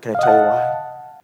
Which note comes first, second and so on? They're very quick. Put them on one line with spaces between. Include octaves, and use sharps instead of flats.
F5 D#5 F#5 A5